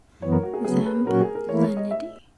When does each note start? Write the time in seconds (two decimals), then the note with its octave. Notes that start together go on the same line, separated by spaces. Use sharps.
0.22 F#2 E3 B3 C#5
0.32 A#4
0.43 F#4
0.53 G#4
0.64 C#3 F#3 B3 G#4
0.85 B4
1.06 A#2 F#3 C#4 F#4 A#4
1.21 G#4
1.35 A#4
1.49 E3 A#3 E4 C#5
1.63 C#5
1.77 D#5
1.91 E5